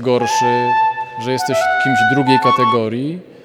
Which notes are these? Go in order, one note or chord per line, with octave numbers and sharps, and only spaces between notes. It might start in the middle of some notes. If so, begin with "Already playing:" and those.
G#5
A5
F#5
E5
F#5
A5
C#6
C#6